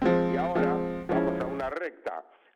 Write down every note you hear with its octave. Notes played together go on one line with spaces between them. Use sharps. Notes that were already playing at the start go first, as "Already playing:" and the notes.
F3 G#3 C4
F3 G#3 C4
F3 G#3 C#4 E4